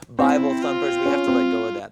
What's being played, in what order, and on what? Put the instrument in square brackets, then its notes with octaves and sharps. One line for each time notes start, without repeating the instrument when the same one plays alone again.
[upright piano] C4 [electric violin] E4
[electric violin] F4
[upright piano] C#4
C4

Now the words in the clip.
Bible thumpers. We have to let go of that.